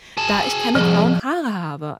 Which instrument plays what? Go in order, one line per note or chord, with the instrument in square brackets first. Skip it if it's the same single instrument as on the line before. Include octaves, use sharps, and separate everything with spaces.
[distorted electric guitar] G#4 A5
[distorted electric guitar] C2 F2 [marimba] F3 G#4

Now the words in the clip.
da ich keine grauen Haare habe.